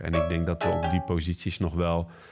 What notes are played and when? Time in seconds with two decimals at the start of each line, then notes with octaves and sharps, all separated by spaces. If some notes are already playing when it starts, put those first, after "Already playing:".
0.13 C#5 D5 E5
0.61 D4 E4 G#4 E5
0.83 C#4 G4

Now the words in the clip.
En ik denk dat we op die posities nog wel